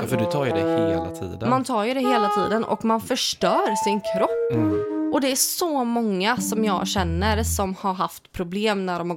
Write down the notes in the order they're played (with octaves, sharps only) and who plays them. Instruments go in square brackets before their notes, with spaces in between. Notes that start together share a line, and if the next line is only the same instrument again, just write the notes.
[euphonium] F3
E3
[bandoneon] G#4
[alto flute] E5
A5
E5
A#4
D#4
G#4
D#4
[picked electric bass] F#3 G3 D4
E2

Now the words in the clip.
ja, för du tar ju det hela tiden. Man tar ju det hela tiden och man förstör sin kropp. Mm. Och det är så många som jag känner som har haft problem när de har